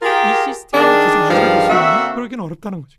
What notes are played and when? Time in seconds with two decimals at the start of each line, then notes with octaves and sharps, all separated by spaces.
0.02 F4 G4 G#4 A#4
0.74 D#3 D4 G#4
1.29 G2 D#3 F3 G#3 D4 F5
1.69 D3 A#3 C4 F#4 E5